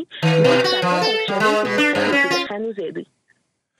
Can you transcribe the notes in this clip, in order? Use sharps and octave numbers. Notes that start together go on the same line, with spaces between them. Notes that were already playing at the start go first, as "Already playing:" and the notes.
D#3
B2
F#4
F3
A4
G3
G#3
B2
D4
G2
C#4
F4